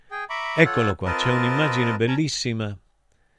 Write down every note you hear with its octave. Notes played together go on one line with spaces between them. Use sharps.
G#4 G5
E5 A#5 B5 C#6 D6
F4 A4 C#5 F#5
C4 F4 A#4 B4 D#5 A5
C#4 C#5 A5 A#5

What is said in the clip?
Eccolo qua, c'è un'immagine bellissima